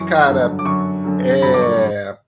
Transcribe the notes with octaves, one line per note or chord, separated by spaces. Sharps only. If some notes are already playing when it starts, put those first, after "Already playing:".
Already playing: F#2 E3 C#6
G2 D3 F#3
D6
F#2 D3 F#3 C#6
F#2 D3 F#3
G2 D3 F#3 B5
D6
C#6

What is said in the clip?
cara, é,